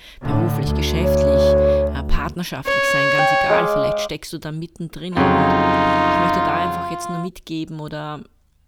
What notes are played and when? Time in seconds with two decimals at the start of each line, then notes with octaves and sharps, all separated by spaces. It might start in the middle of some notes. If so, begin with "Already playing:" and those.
0.21 A2 D3
0.66 D2
1.03 C#5
2.67 C#5
3.19 G5
3.50 G#3 F5 D6
5.17 F2 C#3 F#3 D#4 F4